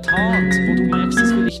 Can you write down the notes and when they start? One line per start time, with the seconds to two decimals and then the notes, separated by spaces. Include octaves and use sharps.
0.08 G#6
0.16 F#3 A#6
0.33 B6
0.42 C#3
0.51 A#6
0.67 B3
0.92 C#3 E6
1.17 A#3 G#6